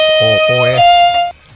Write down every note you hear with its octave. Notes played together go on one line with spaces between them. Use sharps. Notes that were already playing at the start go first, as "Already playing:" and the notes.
Already playing: D#5
F5